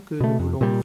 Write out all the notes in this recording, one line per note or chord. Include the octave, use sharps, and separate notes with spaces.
B2 A3
F2
A#2 G3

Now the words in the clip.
que nous voulons, vous